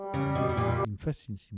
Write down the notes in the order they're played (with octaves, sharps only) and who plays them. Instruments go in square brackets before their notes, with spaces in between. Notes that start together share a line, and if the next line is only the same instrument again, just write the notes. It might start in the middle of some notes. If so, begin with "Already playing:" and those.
Already playing: [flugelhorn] G3
[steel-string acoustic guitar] C#3
B2
B2
A#2